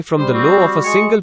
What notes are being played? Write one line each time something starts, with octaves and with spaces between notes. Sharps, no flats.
G3 C5
C4 F#4
G#3 C#6